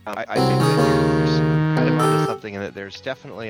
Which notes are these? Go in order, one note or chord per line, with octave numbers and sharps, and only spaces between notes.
C2 F#3 C4
D#3 C#4 G#4
D#2 C#3 C#4
B1
G4 A4